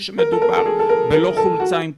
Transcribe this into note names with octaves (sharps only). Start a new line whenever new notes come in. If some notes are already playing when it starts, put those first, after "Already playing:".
A#4
A4
A#4
A4
G#4
A4
A#4
A#4
A4
F#4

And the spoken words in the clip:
שמדובר בלא חולצה עם